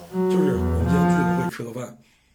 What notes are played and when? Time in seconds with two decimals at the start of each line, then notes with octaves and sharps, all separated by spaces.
0.11 F#3
0.55 E2
0.84 F3